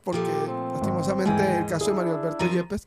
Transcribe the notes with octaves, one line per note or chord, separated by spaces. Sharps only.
A#2 F3 A3 G4
C4
G#1
D#2 G#2 E3 G#3 C4 G5 G#5
D4 E4 G#4
C3 D#3 F3 A#5 D#7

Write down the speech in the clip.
porque lastimosamente el caso de Mario Alberto Yepes,